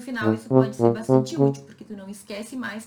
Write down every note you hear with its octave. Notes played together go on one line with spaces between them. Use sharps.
A2
C3
A#2
C3
C#3